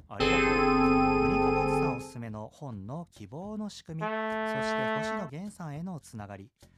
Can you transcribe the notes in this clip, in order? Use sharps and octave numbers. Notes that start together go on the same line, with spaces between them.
G1 C4 G#4 A4 D#7
A3